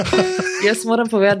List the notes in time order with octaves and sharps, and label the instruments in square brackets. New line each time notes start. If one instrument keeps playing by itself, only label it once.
[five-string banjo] F#4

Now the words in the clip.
Jaz moram povedati,